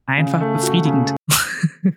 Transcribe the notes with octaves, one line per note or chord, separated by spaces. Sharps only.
C#3
A3
F#4
C#3